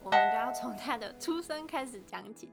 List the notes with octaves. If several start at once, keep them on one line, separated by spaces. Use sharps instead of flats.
D#5 E5 F#5 A5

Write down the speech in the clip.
我们就要从他的出生开始讲起。